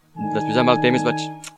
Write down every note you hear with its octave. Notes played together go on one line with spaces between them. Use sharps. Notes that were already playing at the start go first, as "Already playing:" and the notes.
D#3 D4 D#4 A4 G#5